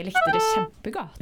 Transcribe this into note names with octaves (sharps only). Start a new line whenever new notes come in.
F#5
E5
G5
A4